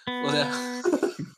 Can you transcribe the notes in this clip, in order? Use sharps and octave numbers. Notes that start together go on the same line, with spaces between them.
B3